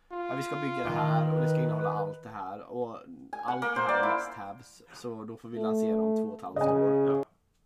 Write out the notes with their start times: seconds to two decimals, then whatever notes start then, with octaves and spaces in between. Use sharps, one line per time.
0.12 F4
0.84 D#3
1.31 B4
3.33 G#5
3.48 F#5
3.62 A#3
3.76 C5
3.89 D5
4.03 E4
5.55 A3
6.56 C#3 D#5 G#5